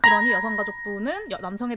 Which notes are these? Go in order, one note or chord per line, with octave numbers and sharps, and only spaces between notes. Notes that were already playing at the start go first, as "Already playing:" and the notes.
A#5 B5 G#6 A#6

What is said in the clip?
그러니 여성가족부는 남성에